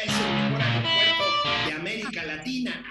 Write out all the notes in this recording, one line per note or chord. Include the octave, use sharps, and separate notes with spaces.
C#2
A#2
E4
D5
D3 A#3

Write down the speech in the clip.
es el mejor aeropuerto de América Latina.